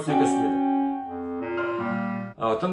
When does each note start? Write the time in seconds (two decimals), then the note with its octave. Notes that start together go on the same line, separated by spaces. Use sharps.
0.07 C#4 F#4 D5 G5
1.04 F2
1.41 A#2
1.57 D5 C6 F6
1.78 A#2 G3